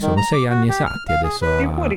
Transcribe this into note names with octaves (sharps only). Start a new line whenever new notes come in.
D#3
A#5
D6
F#4
G4
F6
F5
G#4
B4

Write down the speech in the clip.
sono sei anni esatti adesso. A... Sicuri